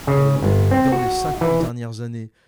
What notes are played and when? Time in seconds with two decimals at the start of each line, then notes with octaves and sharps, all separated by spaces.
0.07 C#3
0.42 G1
0.71 C4
0.92 F#4
1.41 E3